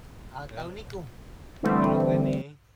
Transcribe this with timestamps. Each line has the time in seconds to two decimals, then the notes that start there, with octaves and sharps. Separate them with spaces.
1.63 D3 E3 G3 A3 C4